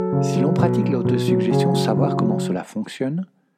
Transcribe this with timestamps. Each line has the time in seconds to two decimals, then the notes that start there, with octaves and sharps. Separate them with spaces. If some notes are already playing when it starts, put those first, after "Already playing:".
Already playing: F#3 A4
0.12 C#3
0.36 F#3
0.59 B2
0.82 F#3
1.05 B2
1.28 F#3
1.50 C#3 G#4
1.74 F#3
1.96 C#3 F4
2.20 F#3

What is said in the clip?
si l'on pratique l'autosuggestion, savoir comment cela fonctionne,